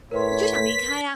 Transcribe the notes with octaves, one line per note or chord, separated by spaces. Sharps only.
A2 A#4 B4 C#5 C6 B6